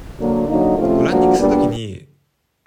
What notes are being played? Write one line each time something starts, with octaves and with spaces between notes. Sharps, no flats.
D3 F#3 A#3
D3 F#3 A#3 D#4
C3 F3 A3 C#4 F4
F3 A#3 D4 F#4 A#4
A#2 G3 B3 D4 G4